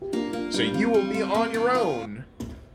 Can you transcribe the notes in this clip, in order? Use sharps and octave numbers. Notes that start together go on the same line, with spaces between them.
G4
A#3 D4 F4
A#3 D4 F4
G3 D4
C4 F4
G3
F4
A#3
D#3
F4